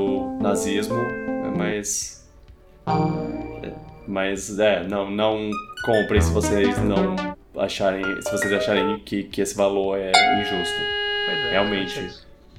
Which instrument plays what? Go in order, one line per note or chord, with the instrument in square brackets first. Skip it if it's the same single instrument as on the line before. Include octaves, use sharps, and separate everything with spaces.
[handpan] C4
A3
C5
C4
F3
[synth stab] A#1 D#3 D7
[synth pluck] D#6
F#6
A6
E2
D#4
B3
G#1
F#3
D4
[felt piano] F6
D5
A#6
D#5
A4
[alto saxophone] G#4 [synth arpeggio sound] F5 F#5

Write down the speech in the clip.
o nazismo, é, mas. é, mas é, não, não comprem se vocês não acharem. Se vocês acharem que, que esse valor é injusto. Pois é. Realmente. é isso.